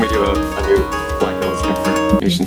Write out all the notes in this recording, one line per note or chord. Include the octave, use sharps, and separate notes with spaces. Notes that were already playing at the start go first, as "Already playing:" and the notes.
Already playing: C#3 B3 C#4 F#4
F#2 D#4
F#2 D#4 G#4
G#3 C#5
F#4 B4
C#3
G#4 C#5
F#2
F#2 C#4
G#3 C#4
C#3 D#4
F#2 G#4 C#5
C#5